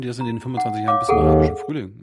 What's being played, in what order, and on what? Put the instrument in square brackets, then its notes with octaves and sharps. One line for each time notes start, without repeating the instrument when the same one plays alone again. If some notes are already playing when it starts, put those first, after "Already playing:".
[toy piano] A#5
F#5
C#5 F5 D6
[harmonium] D#2 [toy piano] G#4 A4 F#5